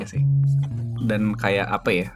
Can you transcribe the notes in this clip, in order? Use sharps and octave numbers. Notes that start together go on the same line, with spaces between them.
C#3
A#2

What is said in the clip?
Iya sih. Dan kayak apa ya?